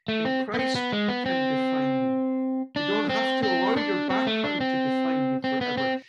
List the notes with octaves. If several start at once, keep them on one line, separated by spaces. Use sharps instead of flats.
A3
C4
B3
C4
B3
G#3
B3
C4
D4
C4
C4
D4
C4
A3
D4
C4
C4
B3
C4